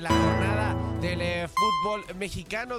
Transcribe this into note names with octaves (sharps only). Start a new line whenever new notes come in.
E2 A2 B5
C6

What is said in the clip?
la jornada del fútbol mexicano.